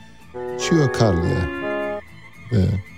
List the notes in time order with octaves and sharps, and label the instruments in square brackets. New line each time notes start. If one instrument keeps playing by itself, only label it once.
[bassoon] B2
[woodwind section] G4 G#4 C#5
C#4 F4
[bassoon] G#3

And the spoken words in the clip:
Chio Carlia ve